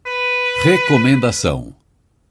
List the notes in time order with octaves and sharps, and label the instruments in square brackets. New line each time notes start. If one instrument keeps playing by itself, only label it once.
[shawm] B4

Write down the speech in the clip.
Recomendação: